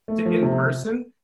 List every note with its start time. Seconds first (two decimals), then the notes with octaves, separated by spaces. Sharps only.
0.08 A3
0.26 F3
0.42 C3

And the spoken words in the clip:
to in person